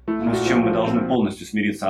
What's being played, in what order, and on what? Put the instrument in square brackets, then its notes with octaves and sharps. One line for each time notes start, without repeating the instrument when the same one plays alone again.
[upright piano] A3 [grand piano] E4
[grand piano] F4
[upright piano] A#2
[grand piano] F#4
[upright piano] F3 [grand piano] F4
[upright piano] F3
C4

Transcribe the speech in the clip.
ну, с чем мы должны полностью смириться.